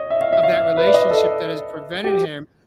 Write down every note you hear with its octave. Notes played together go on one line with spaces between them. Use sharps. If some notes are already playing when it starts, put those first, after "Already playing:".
Already playing: C#5 D#5
E5
F5
E5
F5
E5
B4
D5
D#5
A4
G4